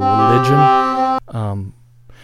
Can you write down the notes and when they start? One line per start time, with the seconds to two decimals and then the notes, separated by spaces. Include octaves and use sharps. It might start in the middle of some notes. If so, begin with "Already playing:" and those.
Already playing: C4
0.18 G4
0.56 C4
0.96 C4